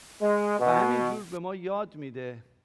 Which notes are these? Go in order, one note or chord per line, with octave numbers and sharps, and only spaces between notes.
G#3
B2